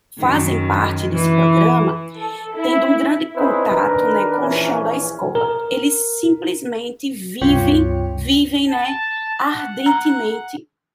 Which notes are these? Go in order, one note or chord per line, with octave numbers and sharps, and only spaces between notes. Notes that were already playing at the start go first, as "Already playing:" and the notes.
F#2 D#3
E3
A4
E4
C4 C#4 D#4 E4 B4 C5
D#3 D4 A#4 B4
A#1 E3 C#4
A#4
C#2 G2 C3 F4 C#5 G5
A5
F#5
A#5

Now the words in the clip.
fazem parte desse programa tendo um grande contato né, com o chão da escola. Eles simplesmente vivem, vivem né, ardentemente